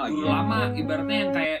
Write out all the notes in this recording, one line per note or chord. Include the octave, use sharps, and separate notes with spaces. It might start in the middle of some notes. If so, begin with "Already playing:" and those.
G#2 C#4
B3
C#4